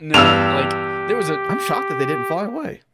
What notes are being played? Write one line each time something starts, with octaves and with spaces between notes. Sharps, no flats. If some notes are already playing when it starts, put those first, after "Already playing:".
E2 G2 G4 E6 F7